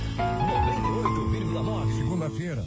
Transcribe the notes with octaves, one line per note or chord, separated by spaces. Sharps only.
B2 F5
G#5
B2 A5
G#5
A5
A2
B5
C6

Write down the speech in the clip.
98,9. Segunda-feira.